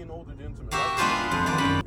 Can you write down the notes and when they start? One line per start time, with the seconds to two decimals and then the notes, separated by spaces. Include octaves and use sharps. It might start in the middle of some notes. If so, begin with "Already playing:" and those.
0.71 A#3 F#4 G4 E5
0.97 G#3 B3 D4 F4 B4 C5
1.31 F2
1.46 D#3 D5
1.58 F#2 B5